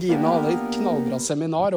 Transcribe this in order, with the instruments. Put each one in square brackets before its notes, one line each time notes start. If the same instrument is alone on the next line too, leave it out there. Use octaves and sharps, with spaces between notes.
[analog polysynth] A#3 B3 D4 G4 A#4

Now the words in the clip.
Gina hadde et knallbra seminar